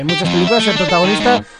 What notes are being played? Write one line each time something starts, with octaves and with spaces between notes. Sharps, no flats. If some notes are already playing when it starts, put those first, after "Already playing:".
G4
F2
E5
A3
D4
A4
D#3
G#2